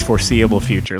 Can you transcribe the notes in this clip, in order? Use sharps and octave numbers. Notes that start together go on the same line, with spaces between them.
E4
F#2 D4
C#2 F#2
A#3
C3
F#1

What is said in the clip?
foreseeable future.